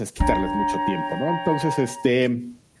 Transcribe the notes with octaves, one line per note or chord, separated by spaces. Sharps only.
D4 C#5 G5 A#5